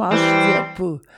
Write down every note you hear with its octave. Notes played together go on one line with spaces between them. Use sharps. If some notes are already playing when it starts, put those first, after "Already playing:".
E3 G3 C4